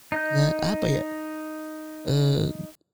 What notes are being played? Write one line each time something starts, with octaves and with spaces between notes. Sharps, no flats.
D#4 D#5 G6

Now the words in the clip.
ya apa ya eh